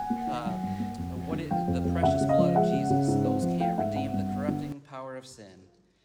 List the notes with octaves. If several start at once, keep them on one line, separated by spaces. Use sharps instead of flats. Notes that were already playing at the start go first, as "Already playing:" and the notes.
Already playing: F#5 G#5
A#3
D#3
F#3
G2
A#3
F2
F2
D3
F3 F5 G5
F2
F2
C#3 E5 F#5
C#3
D#5 F5
F3
G#3 E5 F#5
C#3
C#3
G#2
C4
F3
A3 F5 G5
G#2 E5 F#5
C4 E5 F#5
G2
B3
D3